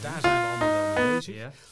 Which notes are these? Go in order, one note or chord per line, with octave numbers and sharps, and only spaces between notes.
F4
D#4
B3